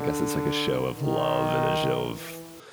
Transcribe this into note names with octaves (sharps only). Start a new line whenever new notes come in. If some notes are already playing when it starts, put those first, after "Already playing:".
Already playing: D3
D#3
E3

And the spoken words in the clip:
guess it's like a show of love and a show of